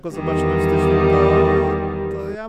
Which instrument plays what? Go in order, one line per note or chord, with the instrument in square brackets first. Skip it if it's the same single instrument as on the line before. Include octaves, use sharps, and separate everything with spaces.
[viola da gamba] E2 D#3 G3